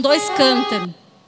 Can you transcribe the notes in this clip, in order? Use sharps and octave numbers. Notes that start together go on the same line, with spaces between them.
G#4
F#4
G4
G#4